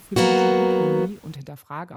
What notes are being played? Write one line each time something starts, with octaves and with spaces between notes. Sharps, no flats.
F#3 A#3 B3 F#4